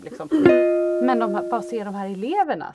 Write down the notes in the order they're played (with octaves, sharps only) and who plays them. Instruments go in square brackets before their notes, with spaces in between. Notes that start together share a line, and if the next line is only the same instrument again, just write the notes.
[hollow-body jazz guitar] F4 D#5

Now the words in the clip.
Liksom. Men de, vad ser de här eleverna?